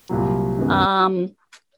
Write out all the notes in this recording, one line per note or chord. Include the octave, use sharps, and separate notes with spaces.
C2 A#2 F#3
F#2 D#3 G#3 B3